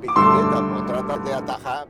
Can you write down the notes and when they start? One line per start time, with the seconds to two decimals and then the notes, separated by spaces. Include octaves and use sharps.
0.08 D6
0.16 G2 D3 A3 C6 E6